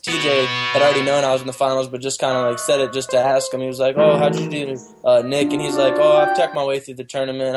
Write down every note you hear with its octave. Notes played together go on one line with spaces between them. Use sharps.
B3 F#4
D#5 E5 C#6 F#6
C5
E3 G#3 A3 D#4 F#4 A#4
D#5
D4 F4 F#4
D5
G5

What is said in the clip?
TJ had already known I was in the finals, but just kind of like said it just to ask him. He was like, "Oh, how'd you do, uh, Nick?" And he's like, "Oh, I've teched my way through the tournament.